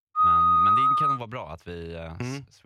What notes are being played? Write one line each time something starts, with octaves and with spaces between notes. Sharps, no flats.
D#6